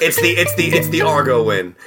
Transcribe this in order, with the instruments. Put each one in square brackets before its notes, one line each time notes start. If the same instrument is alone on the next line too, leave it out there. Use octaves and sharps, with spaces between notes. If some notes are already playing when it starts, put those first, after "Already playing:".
[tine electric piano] G#2 [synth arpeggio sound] A#4
[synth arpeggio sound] D5
[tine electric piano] D#3 A#3 D#4
[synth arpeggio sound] B4
G#4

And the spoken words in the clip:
It's picture. the it's the it's the Argo win.